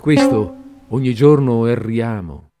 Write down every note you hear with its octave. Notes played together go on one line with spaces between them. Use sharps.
C4 C#4